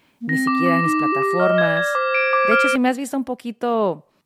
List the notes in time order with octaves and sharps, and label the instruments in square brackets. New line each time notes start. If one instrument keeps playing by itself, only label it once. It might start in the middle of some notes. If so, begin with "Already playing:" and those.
[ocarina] A#3
[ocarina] C4 [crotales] A#6
[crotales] D6
D6
[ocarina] D#4 [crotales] D6
[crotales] D6
[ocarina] G4
[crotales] D6
[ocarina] D#5 [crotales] F6
[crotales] G#6
[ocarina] D5
[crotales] G#6
[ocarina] C5 [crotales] D6
[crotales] D7
D6
F6